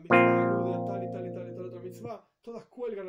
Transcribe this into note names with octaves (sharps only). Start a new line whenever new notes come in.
A#2 F3 A#3 C4 F4